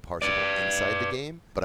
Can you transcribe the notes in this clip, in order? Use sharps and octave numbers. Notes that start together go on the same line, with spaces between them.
B4 D5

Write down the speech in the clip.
parsable inside the game, but